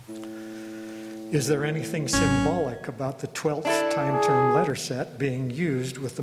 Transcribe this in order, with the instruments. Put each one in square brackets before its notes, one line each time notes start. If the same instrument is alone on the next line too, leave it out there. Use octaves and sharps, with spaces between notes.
[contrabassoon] A2
[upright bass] G#1 F#3 [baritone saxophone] C#4
[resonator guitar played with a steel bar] D4 E4 A4
[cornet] G#4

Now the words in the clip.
Is there anything symbolic about the 12th time term letter set being used with the